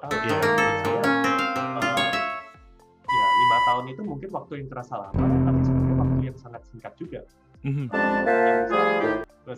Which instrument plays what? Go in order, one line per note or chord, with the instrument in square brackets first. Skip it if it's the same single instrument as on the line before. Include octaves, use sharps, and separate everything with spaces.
[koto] A3
D#3
A#3
A4
A#2
C#4
C4
F5
C3
F4
C#5
E5
[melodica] B5
[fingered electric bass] F1 E2 C3
[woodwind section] F2 G3 G#3 C#4 D4 A5
A#3 F4 C5 E5 F#5 A5
F3 G3 A3 F4 G#4
A2 D#3 D#4 F4 G4